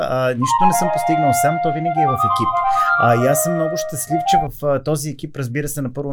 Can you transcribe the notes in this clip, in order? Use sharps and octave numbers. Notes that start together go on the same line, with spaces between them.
C6
A#5
G#5
F5
D#5
F5
F5
G5
D6
D#6
C6
C6
F5
G5
D#6
F6
D6
F5
D#5
F5
G5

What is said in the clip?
А, нищо не съм постигнал сам, то винаги е в екип. А, и аз съм много щастлив, че в а, този екип, разбира се, на първо